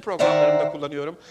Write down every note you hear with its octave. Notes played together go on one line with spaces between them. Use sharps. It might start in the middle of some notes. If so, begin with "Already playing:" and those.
D#3 C5 D5 E5 F#5 A#5